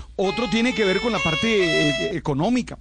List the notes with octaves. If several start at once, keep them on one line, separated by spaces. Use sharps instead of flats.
G#4
A4
C#5
E5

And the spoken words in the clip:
Otro tiene que ver con la parte eh, económica.